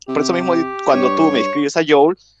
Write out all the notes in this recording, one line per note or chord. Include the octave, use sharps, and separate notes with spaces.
C3 G4
G2 C#5 C#6